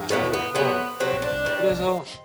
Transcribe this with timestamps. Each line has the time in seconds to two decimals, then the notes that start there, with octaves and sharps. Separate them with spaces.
0.11 A2 E3 A3 B3
0.33 B3
0.55 C3 F#3 A3 B3
1.00 C3 F#3 A3 C4
1.22 D4
1.45 A2 E3 G3